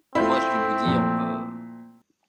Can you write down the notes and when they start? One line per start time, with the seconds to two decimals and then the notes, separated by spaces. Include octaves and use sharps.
0.15 A3 C4 E4 F4 C5 E5
0.85 A#2 F3